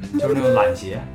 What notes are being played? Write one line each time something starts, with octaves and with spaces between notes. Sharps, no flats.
D4
D5
A4
C#4
C5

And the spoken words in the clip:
就是那种懒鞋。